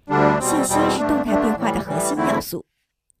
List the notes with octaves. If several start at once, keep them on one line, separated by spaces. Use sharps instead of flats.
D2 D3 G3 D4
E2 B2 G3 C4
E2 B2 G3 C4
G2 D3 A3 D4
G2 D3 A3 D4
A2 E3 G3
A2 E3 G3
E2 D3 A3 C4 E4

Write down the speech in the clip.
信息是动态变化的核心要素。